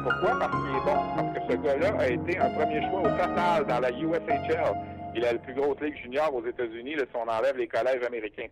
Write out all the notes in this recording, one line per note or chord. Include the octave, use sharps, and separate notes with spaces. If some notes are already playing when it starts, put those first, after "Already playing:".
Already playing: C#2 D#6
F6
F#3
C#6
C#2 C6
G#5
F#3
F5
D#3
F2
F#1
D#3
G#3 F5
F5
D#2
F#5
D#2 D#5
G#3
D#3
D#3
F#1 F5